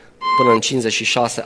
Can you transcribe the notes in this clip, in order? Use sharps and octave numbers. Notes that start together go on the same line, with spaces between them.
C6